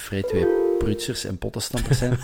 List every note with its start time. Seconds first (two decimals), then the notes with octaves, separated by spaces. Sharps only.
0.24 B4
0.30 A4
0.36 G4
0.43 F4
0.49 A#4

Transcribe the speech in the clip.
Frey twee prutsers en pottenstampers zijn.